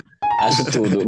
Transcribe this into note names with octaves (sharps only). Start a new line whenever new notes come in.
G#5
A#5
A5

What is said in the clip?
Acho tudo.